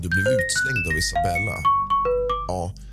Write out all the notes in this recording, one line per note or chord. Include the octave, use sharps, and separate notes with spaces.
G6
C5
A#6
F#6
E7
A#6
F5
C#7
C#6
C#6
B4
D6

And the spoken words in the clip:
du blev utslängd av Isabella. Ja,